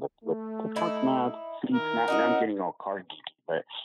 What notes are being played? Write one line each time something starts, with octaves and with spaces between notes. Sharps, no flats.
A3
D#4 E4
D#3 E4 A#4
C#4 D#4 E4 F#4 D#5